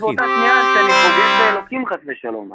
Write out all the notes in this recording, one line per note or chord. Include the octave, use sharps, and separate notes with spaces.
C4 G4
G3 C4 E4 C5